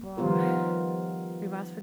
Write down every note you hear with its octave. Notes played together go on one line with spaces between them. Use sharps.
D#3 F3 G3 B3 F4 A#4